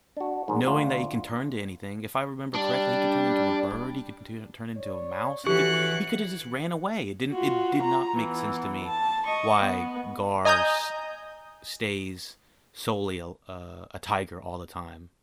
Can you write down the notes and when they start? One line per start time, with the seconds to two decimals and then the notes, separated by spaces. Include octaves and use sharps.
0.17 D4 F#4
0.48 A#1 G#2
0.67 D2 F4
2.55 G3 D4
4.77 C#5 D5
5.47 E3 C#4 F#4 G4 A4 F#6 C#7
7.30 F4 F#4
7.83 A#5
8.18 E3 B3
8.85 A5
9.25 D#5 C#6
9.60 B3
10.45 D#5 G#5 A#5 D#6 G6